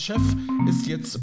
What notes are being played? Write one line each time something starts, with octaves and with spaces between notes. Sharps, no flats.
A1 G2 D#3 A#3 C4
C4
C3 F3 A#3 C4